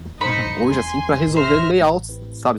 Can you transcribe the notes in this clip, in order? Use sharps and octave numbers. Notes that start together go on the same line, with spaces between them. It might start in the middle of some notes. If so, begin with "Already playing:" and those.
D#4 C5 B5 C#7
G#5 C6
C5 E5 F6 A#6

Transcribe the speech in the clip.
uhum. hoje, assim, para resolver layouts, sabe?